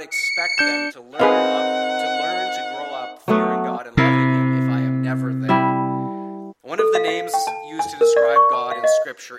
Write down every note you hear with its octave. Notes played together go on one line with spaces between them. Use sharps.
C#7
D4 G6 E7
C4 D#4 G#4 A#4 B4 F5 F#5
F#3 A3 B3
C3 E4 A#4
G3 E4 E5
A4
F5
F5
G5
A5
G#5
A#4
D5
C#6
A5
F5
D#5